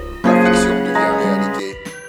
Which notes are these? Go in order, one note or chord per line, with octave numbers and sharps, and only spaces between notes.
C#3 F3 F#3 A#3 G#4
F#5
G#3 A#5
G3